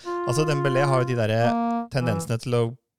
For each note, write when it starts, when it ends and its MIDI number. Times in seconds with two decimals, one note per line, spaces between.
0.06 1.27 65
1.39 1.80 58
1.96 2.20 52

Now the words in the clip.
Altså, Dembélé har jo de derre tendensene til å